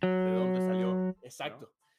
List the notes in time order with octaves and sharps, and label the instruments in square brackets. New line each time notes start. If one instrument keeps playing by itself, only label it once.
[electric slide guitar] F#3